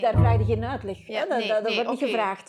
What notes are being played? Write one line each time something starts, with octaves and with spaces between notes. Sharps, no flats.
D#2 G#2 E3